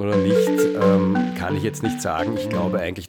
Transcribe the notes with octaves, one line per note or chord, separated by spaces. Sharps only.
F#3 B4
B4
A4
D4
A4
F#3 B4
B3
D3
B3
D4 C5
C5
F#3 C5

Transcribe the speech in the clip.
oder nicht, ähm, kann ich jetzt nicht sagen. Ich mhm. glaube eigentlich,